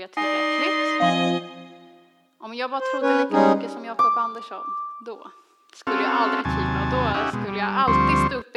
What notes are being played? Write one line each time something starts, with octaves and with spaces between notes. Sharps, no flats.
D#4 D5 G#5 C6
F3 C4 D#5 F5 G#5 C6
C5
C#4 B4 C#5
G3 G#3 C#4 D#4 G#4
D6
C4 C#4 F#4 A4 F5
D#2 C3 F#3 G#5 A5
C#4 D#4 G4 E5 F#5 G#5
B2 G#3
G3
D2 F3 G3 C4 C5 C#6